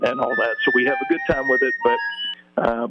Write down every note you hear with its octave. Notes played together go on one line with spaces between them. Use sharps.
D#6
A6
A6
G5
A#6
A#5
G#6
F#7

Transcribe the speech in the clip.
and all that. So we have a good time with it, but uh,